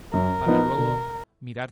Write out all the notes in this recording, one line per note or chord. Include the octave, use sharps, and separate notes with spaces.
F#2 A#4
F3 B3 D#4
B2